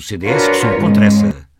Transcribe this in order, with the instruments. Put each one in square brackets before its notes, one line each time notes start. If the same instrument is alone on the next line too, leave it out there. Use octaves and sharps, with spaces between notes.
[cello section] D4 F4 F#4 A#4 B4 C#5
G#2 G#3 C#4